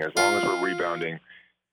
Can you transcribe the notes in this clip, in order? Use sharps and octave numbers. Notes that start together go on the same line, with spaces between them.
F4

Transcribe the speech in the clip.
As long as we're rebounding,